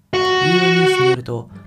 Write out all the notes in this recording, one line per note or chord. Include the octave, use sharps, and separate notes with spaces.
F#4